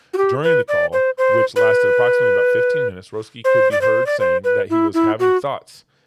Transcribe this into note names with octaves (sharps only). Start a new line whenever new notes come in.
F#4
G4
B4
D5
C5
C5
B4
C5
D5
C5
D5
C5
B4
E4
E4
F#4